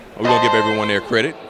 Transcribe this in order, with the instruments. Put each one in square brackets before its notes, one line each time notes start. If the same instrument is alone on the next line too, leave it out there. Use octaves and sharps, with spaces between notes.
[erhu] C5 [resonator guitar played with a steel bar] D#5 A5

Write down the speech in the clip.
we're gonna give everyone their credit.